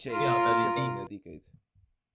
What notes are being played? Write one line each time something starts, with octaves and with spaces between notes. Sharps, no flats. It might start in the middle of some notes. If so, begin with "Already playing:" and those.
F4 A#4